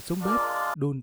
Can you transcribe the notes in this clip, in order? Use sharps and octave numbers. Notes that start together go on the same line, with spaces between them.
G#3 D4 F4 A#4 D5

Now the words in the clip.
xuống bếp, đun